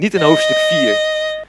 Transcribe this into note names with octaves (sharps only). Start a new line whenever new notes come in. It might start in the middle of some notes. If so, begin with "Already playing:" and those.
D#5